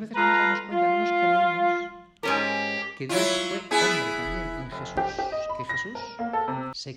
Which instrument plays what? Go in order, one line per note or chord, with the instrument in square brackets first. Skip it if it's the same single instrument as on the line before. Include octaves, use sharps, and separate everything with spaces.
[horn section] F4 A4 B4 A#5
F4
[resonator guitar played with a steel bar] G#2 C#4 A#4 [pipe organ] G4
[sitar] F#3 E4 F4
B3 E4 G#4
[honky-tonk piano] F1
G4
G4
D#5
B5
A#6
A#4
A#3
A4
C3